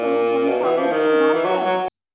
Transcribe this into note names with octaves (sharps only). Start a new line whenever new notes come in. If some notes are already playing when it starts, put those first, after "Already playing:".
Already playing: A#2
B2
E3
F3
D#3
E3
F#3
F#3